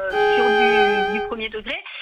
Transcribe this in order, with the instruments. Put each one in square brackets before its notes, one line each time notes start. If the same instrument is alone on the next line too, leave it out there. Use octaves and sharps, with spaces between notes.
[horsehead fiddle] G#4 G5